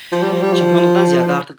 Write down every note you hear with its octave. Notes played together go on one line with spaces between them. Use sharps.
F3
G3
F3
G3
F3
F3